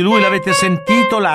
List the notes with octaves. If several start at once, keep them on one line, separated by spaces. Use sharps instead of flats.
C5
C#5
C5